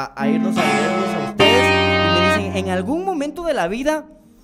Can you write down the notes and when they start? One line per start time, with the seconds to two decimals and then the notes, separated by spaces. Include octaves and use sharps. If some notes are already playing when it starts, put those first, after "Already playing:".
0.19 A3 C4
0.56 A2 F#3 G#3 F4
1.40 F#2 D4 D#4 F4 G4